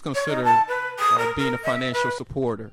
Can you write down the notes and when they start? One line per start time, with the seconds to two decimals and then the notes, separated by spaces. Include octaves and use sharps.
0.14 C#5
0.29 D#4
0.44 A5
0.68 B4
0.99 D#6
1.18 A#4
1.38 A#4
1.63 E5
1.93 B4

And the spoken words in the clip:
consider uh, being a financial supporter.